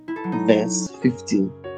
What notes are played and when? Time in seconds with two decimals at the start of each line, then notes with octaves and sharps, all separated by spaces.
0.08 E4
0.16 A4
0.24 F#3
0.32 D#4